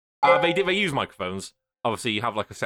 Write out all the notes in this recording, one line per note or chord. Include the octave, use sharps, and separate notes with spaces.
C5 F#5 G#5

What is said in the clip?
Uh, they did. They use microphones. Obviously, you have like a.